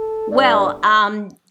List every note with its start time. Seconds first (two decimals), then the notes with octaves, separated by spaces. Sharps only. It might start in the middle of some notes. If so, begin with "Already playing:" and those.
Already playing: A4
0.31 A2 G3 B3 D4 D5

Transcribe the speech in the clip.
Well, um,